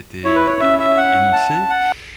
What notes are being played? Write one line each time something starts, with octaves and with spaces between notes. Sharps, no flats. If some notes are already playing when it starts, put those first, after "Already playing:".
E4 C#5
B4
C#5
C#4 E5
E5
F#5
A5
F#5